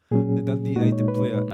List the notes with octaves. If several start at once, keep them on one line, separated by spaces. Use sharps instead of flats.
A#2 F#3 C#4 G#4
A#2 G#3 D#4 F#4
C#5
B4